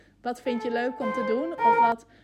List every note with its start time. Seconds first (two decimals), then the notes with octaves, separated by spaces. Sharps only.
0.46 A4
1.02 C5
1.59 A#4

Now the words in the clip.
Wat vind je leuk om te doen? Of wat